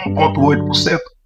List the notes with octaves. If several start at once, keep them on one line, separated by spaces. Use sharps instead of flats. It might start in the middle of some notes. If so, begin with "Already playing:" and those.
G2
D3 F#3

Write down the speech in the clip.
1,8%